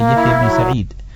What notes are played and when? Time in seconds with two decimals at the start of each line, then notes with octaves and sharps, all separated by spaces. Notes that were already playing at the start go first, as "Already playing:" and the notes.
Already playing: A#3
0.17 E4
0.40 F#3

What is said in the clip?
يحيى بن سعيد